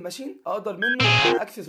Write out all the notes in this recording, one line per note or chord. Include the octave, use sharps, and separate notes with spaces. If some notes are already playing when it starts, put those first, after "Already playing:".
G6 G#6
A#2 C4 G#4
F4 A#4 G5